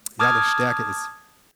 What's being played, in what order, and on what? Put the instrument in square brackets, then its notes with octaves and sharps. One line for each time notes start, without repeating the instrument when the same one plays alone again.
[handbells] A5 D6 D#6 F6 G#6